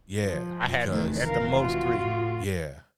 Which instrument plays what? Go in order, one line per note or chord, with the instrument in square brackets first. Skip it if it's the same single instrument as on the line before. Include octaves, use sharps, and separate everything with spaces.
[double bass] F3
[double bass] F1 E3 [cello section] D#3 A3
[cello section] A#4 F5
F4 F#4
[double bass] A2